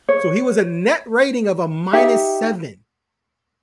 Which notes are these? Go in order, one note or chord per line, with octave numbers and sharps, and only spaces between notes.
C#5
D#4 G4 E5